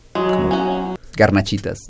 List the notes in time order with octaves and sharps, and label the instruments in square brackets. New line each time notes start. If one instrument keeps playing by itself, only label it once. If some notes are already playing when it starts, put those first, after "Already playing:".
[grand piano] F#3 [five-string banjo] G#3
[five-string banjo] C#4 F#4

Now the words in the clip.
como garnachitas.